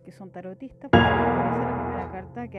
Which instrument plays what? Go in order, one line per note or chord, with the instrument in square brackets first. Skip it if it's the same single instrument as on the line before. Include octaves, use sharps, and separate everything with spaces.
[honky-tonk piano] B1 E2 A#3 F5 G#6 F7